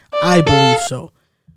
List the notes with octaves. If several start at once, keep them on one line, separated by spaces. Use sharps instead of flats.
D5
A4 F5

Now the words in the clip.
I believe so.